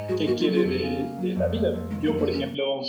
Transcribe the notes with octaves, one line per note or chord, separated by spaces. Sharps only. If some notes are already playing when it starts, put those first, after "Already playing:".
Already playing: G#2
G#3 F#4
A#3 F#4
F4
F#3
F4
F2
C#3
A#3
F#3
F2
A#3
F2
D#3 G#3
A#3
F2
A#3
A#3 C#4